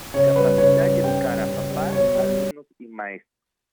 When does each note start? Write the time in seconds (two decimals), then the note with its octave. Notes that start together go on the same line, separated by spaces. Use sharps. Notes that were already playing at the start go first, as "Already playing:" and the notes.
0.14 C#3 C#5
0.36 G3 B4
0.58 C#3 C#5
0.81 G3
1.03 C#3 G5
1.25 G3
1.49 C#3
1.71 G3
1.92 B2 C#5
2.15 G3